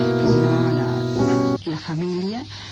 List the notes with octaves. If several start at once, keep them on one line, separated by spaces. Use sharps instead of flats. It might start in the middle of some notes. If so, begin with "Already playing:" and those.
Already playing: B2 A#3 E4
B2 A#3 E4
B2 G3 C#4 F#4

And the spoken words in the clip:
que se llamaba La, la Familia.